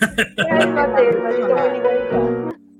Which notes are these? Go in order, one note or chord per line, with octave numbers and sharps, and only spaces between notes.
A#2 F#3 A#3 C#5
B4
A#4
B4
C#5
B4
B2 F#3 A#3 A#4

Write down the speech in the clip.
Cálmate, maldito Willy Wonka.